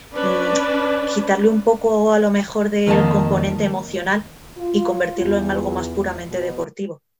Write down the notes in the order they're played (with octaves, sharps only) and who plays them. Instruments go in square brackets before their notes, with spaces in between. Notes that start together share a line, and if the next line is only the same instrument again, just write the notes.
[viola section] C#4 D4 B4 D5
[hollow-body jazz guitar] F2 D#3 A#3 D#5 A5
[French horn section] F4
E2
B2